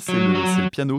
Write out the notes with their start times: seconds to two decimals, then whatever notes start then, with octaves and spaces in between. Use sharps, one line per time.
0.09 F#3
0.35 F#3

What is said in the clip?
c'est le, le piano